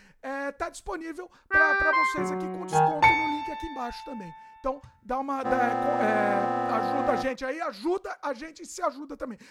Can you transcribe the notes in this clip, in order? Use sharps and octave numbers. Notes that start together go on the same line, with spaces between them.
G4
C6
F#3
D#3 G#5
A5 C#7
A#2 B3 C4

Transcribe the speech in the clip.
É, tá disponível para vocês aqui com desconto no link aqui embaixo também. Então, dá uma. Dá, é, ajuda a gente aí, ajuda a gente e se ajuda também.